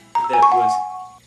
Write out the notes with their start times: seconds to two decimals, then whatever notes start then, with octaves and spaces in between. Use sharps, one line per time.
0.15 A#5
0.24 E6
0.33 G#5
0.43 C#6
0.52 F#5